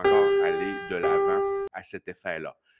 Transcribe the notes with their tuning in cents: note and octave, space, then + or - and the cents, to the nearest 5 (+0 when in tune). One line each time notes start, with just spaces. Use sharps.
G4 +20
G4 +15